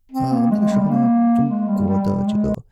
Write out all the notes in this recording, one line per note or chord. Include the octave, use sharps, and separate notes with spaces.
C4
A#3
G#3
G3
A#3
G#3
G3
G3
G#3